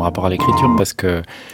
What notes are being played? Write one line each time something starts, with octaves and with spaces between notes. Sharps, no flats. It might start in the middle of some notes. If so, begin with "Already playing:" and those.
Already playing: F2 D#3 A#3 D#4
F1 F2 C3 F3 C6
A#5
C6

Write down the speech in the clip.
rapport à l'écriture mmh. parce que